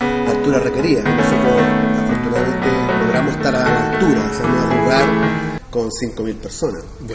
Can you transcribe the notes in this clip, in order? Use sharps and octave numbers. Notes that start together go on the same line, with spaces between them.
C#3 B3
G#3
C#3
G#3
D#3 B3
A3 C#4
A3 B3
B3
D#3 A3
A3
B2
F#3 A3
B2 B3
F#3 A3
D#3
A3
D#3 F#4 A4
A3
C#3
E3 A3
C#3 E4 G#4
E3 A3
D#3